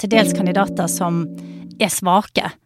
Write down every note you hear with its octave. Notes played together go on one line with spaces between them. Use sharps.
F3 A#3 C#4 D4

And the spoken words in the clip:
til dels kandidater som er svake.